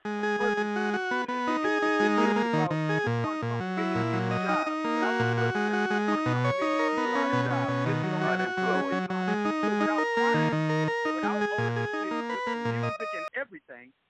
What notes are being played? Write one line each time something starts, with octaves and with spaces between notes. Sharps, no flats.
G#3
G#4
G#3
G#3
F#4
F#4
B3
B3
D#4
G#4
D#4
G#3
A#3
A#3
D#3
D#3
G#4
A#2
D#4
A#2
F#3
E4
A#2
F#3
D#5
D#4
D#4
A#3
F#4
A#2
F#4
G#3
F#4
G#3
D#4
B2
C#5
D#4
A#4
B3
C#4
B2
C#4
B2
D#3
F#3
F#4
F#4
F#3
C#4
F#3
F#3
G#3
D#4
G#3
D#4
A#4
A#3
D#3
D#3
A#4
A#4
D#4
G#3
G#4
A#2
G#4
D#4
A#3
B4
A#3
A#2
D#5
D#5